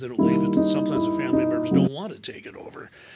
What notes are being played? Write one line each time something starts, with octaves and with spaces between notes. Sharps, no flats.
D#3 G3 A#3 E4
D#4
E4
D#4
C#3 F#3 A3 C4